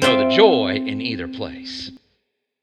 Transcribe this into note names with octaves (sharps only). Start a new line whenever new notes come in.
C4 F4 E5 G5